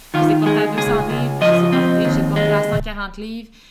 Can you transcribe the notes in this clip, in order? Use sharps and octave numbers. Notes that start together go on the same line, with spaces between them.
D#3 F4
G#3 G#4
C#2 G#4
C#2
F3 D#5
C4
D#2
G#3